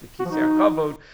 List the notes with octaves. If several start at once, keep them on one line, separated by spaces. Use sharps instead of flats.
F#4
F3
D#4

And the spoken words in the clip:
V'kisi HaKavod,